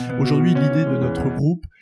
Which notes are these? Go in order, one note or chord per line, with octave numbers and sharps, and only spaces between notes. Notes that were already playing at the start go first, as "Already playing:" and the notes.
Already playing: B2
B3
F#4
B2
C#4
E3
G#3
E2
B2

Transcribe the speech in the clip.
Aujourd'hui l'idée de notre groupe